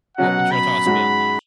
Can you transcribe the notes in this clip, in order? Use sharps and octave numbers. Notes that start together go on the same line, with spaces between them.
B2 F#3 C#4 F#4 F#5
B5
G#2 G#3 C#4 F#4